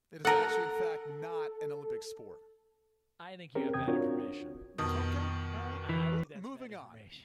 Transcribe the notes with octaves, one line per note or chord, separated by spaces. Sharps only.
A4 A#4 F#5
C4 C#4 G4 G#4 A#4
E2 C3 G5 D#6 G#6
C4 D4 F4 F#4 A#4 C#5
F2 B2 D#3 D#6
E3